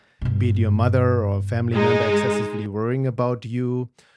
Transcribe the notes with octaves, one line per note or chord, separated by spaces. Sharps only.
G2 B2
G#3 D#4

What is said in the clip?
Be it your mother or a family member excessively worrying about you,